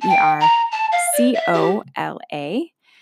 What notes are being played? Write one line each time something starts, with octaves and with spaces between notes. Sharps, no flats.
A5
G5
A#5
A5
F5
D5
E5
G4